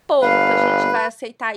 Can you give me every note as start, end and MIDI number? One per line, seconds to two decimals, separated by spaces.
0.22 0.95 31
0.22 1.07 71
0.22 0.90 77